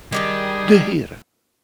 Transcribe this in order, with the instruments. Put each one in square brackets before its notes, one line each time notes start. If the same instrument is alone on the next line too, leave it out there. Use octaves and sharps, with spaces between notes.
[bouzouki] D#3 D4 D#4 [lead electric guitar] G3 [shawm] G#4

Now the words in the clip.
de Heere,